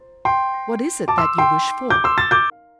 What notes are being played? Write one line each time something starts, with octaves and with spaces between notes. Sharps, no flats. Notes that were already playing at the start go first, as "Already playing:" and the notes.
G5 C6
A5 D6
C6 E6
G5 C6
D6 G6
C6 E6
E6 A6
D6 G6